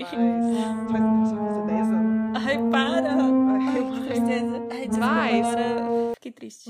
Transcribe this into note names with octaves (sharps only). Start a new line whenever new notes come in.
A#3
A3
A3
G#3
A3
A#3
C4
A#3
A3
A#3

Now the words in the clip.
Mas. Faz, nossa, vai fazer 10 anos. Ai, para! Ai, Ai, que mas- tristeza. Ai, desculpa, Mas- agora fiquei triste.